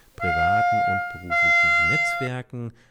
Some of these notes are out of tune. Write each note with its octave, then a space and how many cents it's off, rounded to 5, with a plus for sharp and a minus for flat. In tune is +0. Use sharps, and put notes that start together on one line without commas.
F5 +20
F5 -20